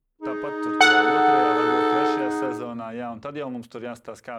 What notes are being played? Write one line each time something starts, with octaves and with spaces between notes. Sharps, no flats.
D#4 G#4
A4 F#5